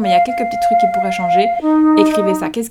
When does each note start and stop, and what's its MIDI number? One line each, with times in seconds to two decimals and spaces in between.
0.02 0.23 77
0.27 1.58 77
1.61 2.46 63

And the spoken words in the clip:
mais il y a quelques petits trucs qui pourraient changer. Écrivez ça. Qu'est-ce,